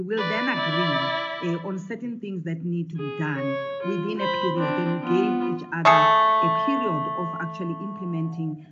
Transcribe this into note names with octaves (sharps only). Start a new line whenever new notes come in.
B4 D5
E4
G#4
C#5
F4
C5 B5
C4 D4
B3 F4
A3 G#4 A4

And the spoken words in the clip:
will then agree uh, on certain things that need to be done within a period. And we gave each other a period of actually implementing